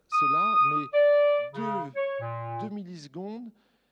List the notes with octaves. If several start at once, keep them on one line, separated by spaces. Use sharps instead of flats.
D#6
D5
C#3
C#5
A#2